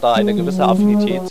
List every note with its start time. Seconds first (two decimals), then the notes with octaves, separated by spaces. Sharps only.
0.16 G#3
0.38 F3
0.47 F#3
0.78 G#3
1.10 F#3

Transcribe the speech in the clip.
da eine gewisse Affinität